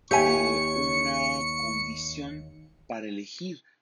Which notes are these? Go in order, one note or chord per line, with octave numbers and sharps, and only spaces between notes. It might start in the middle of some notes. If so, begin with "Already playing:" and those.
D#2 G4 C#5 E5 G#5 C#6 C#7